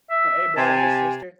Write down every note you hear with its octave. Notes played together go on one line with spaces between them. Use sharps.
E5
C3 G#5 A5